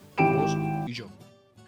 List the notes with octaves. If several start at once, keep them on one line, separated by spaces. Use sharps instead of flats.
G#1 E4 G4 G5 D7 E7